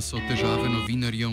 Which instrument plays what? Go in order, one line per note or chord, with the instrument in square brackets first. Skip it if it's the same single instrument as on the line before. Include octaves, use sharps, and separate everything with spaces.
[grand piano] A2 [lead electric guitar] F#4
[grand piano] E3 G3 [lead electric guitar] G4
[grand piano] A2 [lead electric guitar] G#4